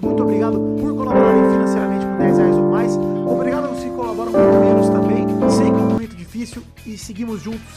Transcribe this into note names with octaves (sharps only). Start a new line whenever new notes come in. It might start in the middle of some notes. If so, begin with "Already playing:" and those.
A2 A3 D4
G3 C4 A4 C5
D3 G3 D4 F4
F3 C4 F4 D5
A2 G3 D4 G4 D5
A2 G3 C4 G4 C5